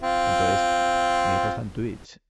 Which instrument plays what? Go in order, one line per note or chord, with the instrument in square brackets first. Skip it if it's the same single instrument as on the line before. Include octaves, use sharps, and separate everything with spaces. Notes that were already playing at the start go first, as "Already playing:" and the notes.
[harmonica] C4 F4